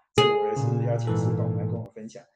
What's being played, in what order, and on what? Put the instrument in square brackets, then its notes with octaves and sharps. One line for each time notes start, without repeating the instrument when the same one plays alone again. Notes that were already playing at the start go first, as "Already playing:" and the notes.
[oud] G#4
[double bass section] A#2 [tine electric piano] C#3
[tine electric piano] G#2 E3 A4